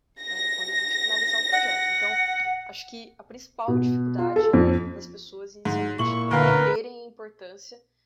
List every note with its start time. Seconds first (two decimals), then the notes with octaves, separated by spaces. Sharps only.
0.22 A#6
1.52 F#5
3.68 B2
4.19 F4
4.36 A4
4.53 F2
5.65 G#2
5.99 A#2 E4 C#6 F#7
6.31 D2 A#4 B4 F5